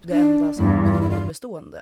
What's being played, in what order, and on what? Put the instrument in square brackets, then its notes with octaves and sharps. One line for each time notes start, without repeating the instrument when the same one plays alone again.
[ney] D4
[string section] E2 G2 [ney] E4
[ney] E4
F4
E4
F4